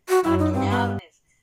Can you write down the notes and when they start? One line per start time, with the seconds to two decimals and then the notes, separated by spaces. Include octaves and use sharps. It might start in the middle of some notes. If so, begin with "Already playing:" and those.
0.09 F#4
0.24 F#2 E4
0.39 D#4
0.54 G2 C4
0.70 B3